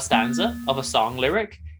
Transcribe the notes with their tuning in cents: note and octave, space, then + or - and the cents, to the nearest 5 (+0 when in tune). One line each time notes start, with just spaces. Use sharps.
A#3 +35